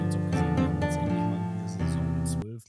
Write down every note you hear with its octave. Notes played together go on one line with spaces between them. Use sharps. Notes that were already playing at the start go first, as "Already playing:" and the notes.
Already playing: G2 D3 F3
E2 D3 F3 C4
C4
D4
A2 F3
E2 C3 E3